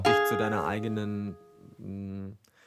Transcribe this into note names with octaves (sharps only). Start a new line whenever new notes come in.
G#4 F5